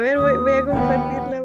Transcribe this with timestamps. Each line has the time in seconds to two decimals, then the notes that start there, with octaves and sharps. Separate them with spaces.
0.16 D#2 D#6
0.70 D#2 B3 G5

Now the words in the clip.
ver, voy, voy a compartir la